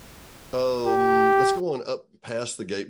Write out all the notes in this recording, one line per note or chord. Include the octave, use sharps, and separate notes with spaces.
G4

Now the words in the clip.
Um let's go on up past the gate.